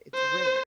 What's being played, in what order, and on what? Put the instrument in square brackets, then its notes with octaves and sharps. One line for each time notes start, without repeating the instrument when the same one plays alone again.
[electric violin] C5